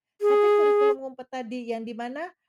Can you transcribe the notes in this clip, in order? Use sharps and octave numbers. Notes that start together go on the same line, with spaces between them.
G#4